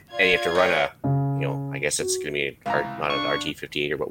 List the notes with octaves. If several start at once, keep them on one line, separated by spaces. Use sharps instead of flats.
F4 D5 G#6
A3 C#5 D#5 G5
C#3
F#4
C#2 C3 E3 F5 A#5
D4 C#6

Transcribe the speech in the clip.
and you have to run a you know, I guess it's going to be an R, not an RG58 or what